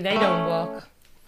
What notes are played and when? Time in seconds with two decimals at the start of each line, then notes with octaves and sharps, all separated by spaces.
0.10 G3
0.16 A3
0.21 C#4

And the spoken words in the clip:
They don't work.